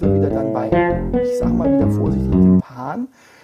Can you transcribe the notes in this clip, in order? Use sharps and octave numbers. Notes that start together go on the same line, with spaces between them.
G2
A2
F3
F1
B3
A#1
C#4
G#2
C2
F#2